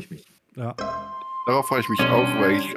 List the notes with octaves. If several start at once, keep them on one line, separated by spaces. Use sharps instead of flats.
C5 E5 C6
B1 G3 C#4 D4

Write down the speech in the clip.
ich mich. Ja. Darauf freue ich mich auch, weil ich